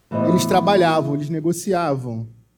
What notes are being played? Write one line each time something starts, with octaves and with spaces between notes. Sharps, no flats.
A2 E3 B3 G#4 C5 D#5